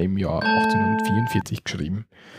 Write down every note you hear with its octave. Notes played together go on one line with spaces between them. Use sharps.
A3 C#5 A5 G6